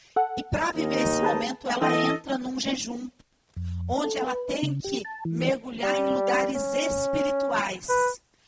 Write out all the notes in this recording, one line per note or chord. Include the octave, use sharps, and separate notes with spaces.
A4 F#5
D#2 D#3 D#4
G#4 B4 A5
E3 D4 A4 D#5
F2
A4
B4
C#3
G4
A5
E3
G3
C#4
B4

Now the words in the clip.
E para viver esse momento, ela entra num jejum, onde ela tem que mergulhar em lugares espirituais.